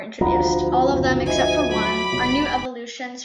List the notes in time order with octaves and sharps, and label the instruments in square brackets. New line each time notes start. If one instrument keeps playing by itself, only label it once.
[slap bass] D2 F3 [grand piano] F#5 A#5 B5
[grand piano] F#1
[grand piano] E4 D#5 [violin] G#5
[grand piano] F#3 A3 [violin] B5 D6
[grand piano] F1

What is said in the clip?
introduced. All of them, except for one, are new evolutions